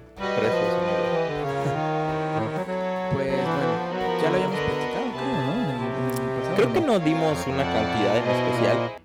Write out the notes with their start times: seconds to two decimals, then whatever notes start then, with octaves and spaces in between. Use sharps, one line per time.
0.18 G3 F#4 B4 D#5
0.50 F3
0.81 G4 B4 D#5
1.12 E3
1.27 D3
1.42 C#3 F4 A#4 C#5 F5
1.73 D#3
2.05 C4 E4 G4 A#4 C#5
2.36 A2
2.46 D#3
2.56 F#3
2.66 F#3 F#4 A4 C#5
3.28 F#3 B3 D4 F#4 A4 C5
3.44 E3
3.59 E3
3.75 F3
3.90 F#3 B3 D#4 F#4 A#4
4.05 F3
4.21 D3
4.40 C#3
4.51 D3 B3 D4 F#4 A#4 D#5
5.13 C3 G#4 B4 E5 A5
5.44 C#3
5.75 C3 C#4 E4 G4
6.37 G4 A#4 D#5 G5
6.99 C4 F4 A#4 C#5 F5
7.29 F2
7.46 F2
7.60 E4 A4 D5 F#5 A5
7.91 A#2
8.22 B2 E4 G#4 C5 D#5
8.53 A#2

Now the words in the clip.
Precios, amigo. Pues bueno, ya lo habíamos platicado, creo, ¿no? En el, en el pasado. Creo ¿o que no dimos una cantidad en especial,